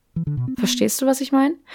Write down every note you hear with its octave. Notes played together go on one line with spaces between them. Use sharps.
E3
D3
B2
C4
B3